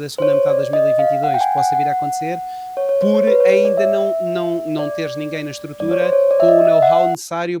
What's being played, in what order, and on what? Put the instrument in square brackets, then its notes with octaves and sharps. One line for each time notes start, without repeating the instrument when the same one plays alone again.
[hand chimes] C5
C#5
D5
D#5
F5
F#5
G5
G#5
F#5
F#5
C#5
C#5
C5
C#5
B4
C#5
C#5
D5
E5
D5
D5
C#5
C5
C#5
D5
E5
D#5
E5
F#5